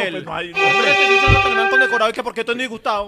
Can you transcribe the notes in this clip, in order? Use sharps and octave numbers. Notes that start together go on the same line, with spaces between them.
G4 D#7
G6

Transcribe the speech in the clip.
pero pues no hay- no, pero hombre. le estoy diciendo que no me han condecorado y que por qué estoy disgustado.